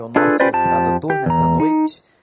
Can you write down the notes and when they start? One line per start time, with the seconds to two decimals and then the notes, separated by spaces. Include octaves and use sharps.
0.16 D4 F4 G#4 A4 B4
0.40 C#4 F4 G4 B4 C5 D5
0.53 F2 F3 G4 A5
1.10 G4
1.26 E2 A#5
1.60 D#4